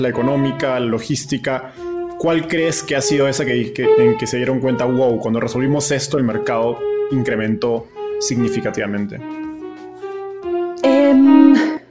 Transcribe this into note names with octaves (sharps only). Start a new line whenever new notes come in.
E4
F4
G4
G#4
A4
A#4
A4
G#4
G#4
G#4
G4
D#4
F#4
G4
F4
E4
D#4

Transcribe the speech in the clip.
la económica, la logística. ¿Cuál crees que ha sido esa que, en que se dieron cuenta, wow, cuando resolvimos esto el mercado incrementó significativamente? Em,